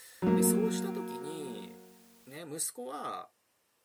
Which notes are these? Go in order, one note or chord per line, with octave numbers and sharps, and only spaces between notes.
F#3 A#3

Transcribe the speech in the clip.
でそうした時に、ね、息子は